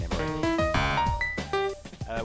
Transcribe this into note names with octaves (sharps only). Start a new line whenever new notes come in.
D#3
E4
D#5
C#2
A#5
B6
G4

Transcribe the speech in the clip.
Emery. Uh,